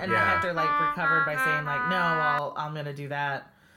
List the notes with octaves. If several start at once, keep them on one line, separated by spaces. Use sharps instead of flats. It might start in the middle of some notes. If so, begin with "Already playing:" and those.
E4
D4
C#4
C4
B3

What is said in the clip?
and yeah. Hector like recovered by saying like, "No, I'll, I'm gonna do that."